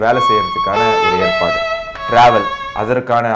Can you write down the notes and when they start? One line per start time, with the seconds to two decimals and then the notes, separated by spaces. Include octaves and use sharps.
0.15 C#6
0.74 A4
1.22 E5
1.97 C#5